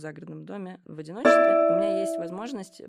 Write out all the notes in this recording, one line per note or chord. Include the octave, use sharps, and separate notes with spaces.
E4 D5